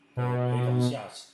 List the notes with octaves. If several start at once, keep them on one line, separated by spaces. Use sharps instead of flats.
B2